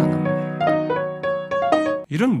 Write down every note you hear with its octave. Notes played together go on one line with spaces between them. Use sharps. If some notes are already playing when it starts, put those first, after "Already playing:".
Already playing: D#3 F#3 B3 D#4
C#5
F5
D#4 D#5
B4
C#5
C#5
C#5
F5
D#4 D#5
C#5